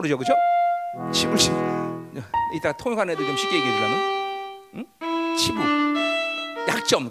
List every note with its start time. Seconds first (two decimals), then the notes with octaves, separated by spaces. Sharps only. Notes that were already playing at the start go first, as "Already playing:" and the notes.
0.23 F5
0.95 B2 E3 G#3 B3 F#4
2.34 A#5
3.14 G4 G5
5.01 E4
5.57 D4
5.95 E5
6.56 A#4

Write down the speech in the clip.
그러죠, 그죠? 치부, 치부. 이따 통역하는 애들 좀 쉽게 얘기해 주려면, 응? 치부. 약점